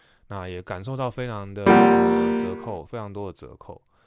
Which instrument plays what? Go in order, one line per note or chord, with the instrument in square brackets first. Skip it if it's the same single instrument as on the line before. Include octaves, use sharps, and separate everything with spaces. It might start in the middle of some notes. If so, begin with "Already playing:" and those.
[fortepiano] C3 F3 G3 [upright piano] A#3 F#5